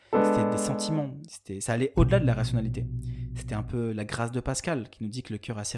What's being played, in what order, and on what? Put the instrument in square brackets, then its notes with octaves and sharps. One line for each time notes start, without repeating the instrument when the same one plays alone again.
[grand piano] G#3 B3 D4 A4
[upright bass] A#1 B2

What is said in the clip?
C'était des sentiments, c'était, ça allait au-delà de la rationalité. C'était un peu la grâce de Pascal qui nous dit que le cœur a ses